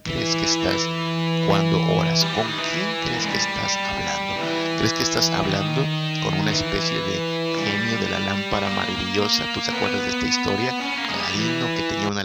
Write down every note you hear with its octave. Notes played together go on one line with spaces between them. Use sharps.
E3
G3
E3
D#3
E3
A#3
G#3
G3
E3
D#3
E3
G3
A#3
B3
C#4
A#3
G#3
G3
E3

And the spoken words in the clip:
crees que estás cuando oras? ¿Con quién crees que estás hablando? ¿Crees que estás hablando con una especie de genio de la lámpara maravillosa? ¿Tú te acuerdas de esta historia? Aladino que tenía una